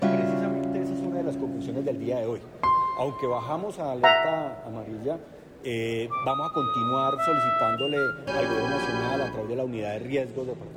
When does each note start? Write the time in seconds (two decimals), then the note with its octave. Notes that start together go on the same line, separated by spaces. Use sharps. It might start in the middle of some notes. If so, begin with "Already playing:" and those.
0.02 C#3 G3 C#4 F4 F#4 E5
2.63 C6
4.03 E5 F#5 A#5
6.11 D6
6.28 D#6
6.53 D#6
7.18 E5
7.78 F7
7.96 F6
8.27 A#1 G3 C#4 F#4 G4 G#5 B5 G6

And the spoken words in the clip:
Precisamente esa es una de las conclusiones del día de hoy. Aunque bajamos a alerta amarilla, eh, vamos a continuar solicitándole al Gobierno Nacional a través de la unidad de riesgo